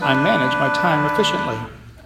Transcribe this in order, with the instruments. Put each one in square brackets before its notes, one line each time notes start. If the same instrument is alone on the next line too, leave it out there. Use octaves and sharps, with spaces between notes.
[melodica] D4 B4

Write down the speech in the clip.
I manage my time efficiently.